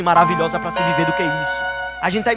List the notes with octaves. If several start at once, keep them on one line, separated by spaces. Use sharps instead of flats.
A3 G5 C6
C#5 F5 F#5 A#5